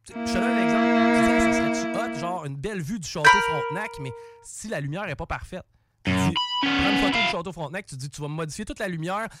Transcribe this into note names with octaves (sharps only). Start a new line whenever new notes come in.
A#3 E4
A#4 B5 F6 G6 B6
F#2
B5
B3 C#4
E4 F5